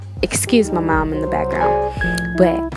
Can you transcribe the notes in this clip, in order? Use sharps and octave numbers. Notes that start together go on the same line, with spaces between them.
G3 G#3 D#4
F#3 F#4 C5
G#4 D5 G#5
A1 F3 G#6
E4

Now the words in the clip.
excuse my mom in the background, but